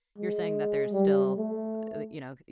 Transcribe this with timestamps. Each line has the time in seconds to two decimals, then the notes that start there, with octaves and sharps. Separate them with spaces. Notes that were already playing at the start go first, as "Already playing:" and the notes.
0.18 G#3
0.93 G3
1.38 A3